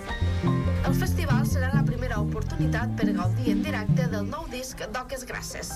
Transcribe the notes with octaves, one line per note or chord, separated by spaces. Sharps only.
F2
C3 F3
F2
C3 F3
F2
C3 D#3 A3
F2
C3 D#3 A3
F1
D#2 D#3
F1
D#2 D#3
A2
G3 A#3 D4
A2
G3 A#3 D4
G2
D3 F3
G2